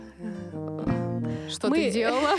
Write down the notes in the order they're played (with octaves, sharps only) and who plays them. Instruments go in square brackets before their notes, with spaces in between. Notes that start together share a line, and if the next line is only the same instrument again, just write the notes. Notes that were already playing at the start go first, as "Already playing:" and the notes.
[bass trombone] F3
D#3
[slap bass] A#2 A#3 C#4 [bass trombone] F3
[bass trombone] D#3